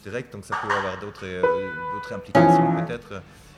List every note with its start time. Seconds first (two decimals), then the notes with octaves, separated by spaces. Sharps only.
1.43 B4
2.35 B1 E3 F3 C#4